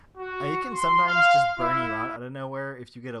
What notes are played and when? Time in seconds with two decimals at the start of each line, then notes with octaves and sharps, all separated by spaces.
0.16 F#4
0.72 C6
1.07 F5
1.58 E4